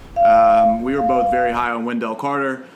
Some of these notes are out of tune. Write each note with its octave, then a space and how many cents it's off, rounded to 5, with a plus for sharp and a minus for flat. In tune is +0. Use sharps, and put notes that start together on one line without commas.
F5 -30
F5 +0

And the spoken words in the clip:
Um, we were both very high on Wendell Carter.